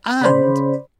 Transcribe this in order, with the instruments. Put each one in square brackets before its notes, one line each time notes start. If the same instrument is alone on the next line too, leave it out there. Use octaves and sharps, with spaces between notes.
[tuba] C#3 [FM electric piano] C5 D5 B5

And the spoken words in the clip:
And